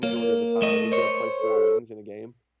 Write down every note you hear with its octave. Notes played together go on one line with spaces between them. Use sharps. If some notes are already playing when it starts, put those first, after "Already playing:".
A#3 C#5
A#4
A3 D#5
C5 C#5
A4